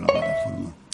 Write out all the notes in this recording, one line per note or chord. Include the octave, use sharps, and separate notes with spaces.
C#5
D#5
E5